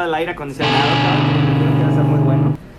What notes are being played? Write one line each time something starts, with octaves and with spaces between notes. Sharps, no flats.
B2 D3 A4 G#5